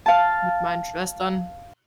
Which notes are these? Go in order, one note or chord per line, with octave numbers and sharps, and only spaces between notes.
F5 A5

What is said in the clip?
Mit meinen Schwestern